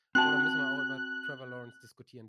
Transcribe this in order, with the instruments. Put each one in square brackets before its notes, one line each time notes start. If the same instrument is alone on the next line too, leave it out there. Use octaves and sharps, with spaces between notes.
[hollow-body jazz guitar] C4 F#4 A5 [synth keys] F#6